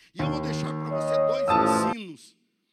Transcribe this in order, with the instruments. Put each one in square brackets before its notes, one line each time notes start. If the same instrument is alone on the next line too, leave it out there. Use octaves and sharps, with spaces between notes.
[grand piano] D#2
[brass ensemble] C#5 D#5
[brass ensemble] A1 F3 [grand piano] A5 D#6 E6